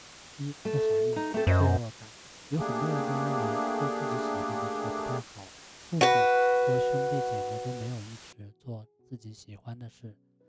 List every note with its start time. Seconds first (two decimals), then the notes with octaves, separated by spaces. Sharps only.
0.65 A3
1.16 D#4
1.34 A3 C4 A4
1.47 F#2 C5 D#5
2.59 A3 A#3 D4 G4 G#4
6.01 F#4 B4